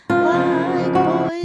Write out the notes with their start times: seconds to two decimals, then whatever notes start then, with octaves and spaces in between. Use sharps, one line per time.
0.10 F#1 F4
0.31 F2 C#3 F3
0.52 F#1
0.74 F2 C#3 F3
0.95 F#1 F#4